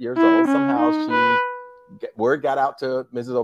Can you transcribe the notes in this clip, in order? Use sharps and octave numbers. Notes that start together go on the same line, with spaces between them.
E4
C#4
D#4
B4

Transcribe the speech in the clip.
years old. Somehow she word got out to Mrs.